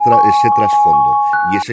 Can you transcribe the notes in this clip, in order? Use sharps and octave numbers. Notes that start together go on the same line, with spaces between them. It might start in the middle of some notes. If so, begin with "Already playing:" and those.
Already playing: G#5
C#6
G#5
C#6
G#5
C#6
C#6
F#6